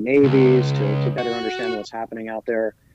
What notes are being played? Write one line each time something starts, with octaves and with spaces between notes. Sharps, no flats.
C#2
F#4